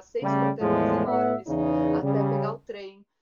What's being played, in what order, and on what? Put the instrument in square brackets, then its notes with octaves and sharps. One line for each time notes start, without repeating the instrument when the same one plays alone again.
[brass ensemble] C#3 G3 A3
E2 A2 F3 G#3
A2 B3 E5 F#5
E2 C#3 D#4
C#3 G3